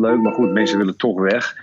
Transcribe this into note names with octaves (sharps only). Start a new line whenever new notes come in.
E4
B4
B4
E4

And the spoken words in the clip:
leuk. Maar goed, mensen willen toch weg.